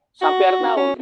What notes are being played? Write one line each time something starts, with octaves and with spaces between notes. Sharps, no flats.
F#4
C#4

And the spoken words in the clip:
Sampai akhir tahun.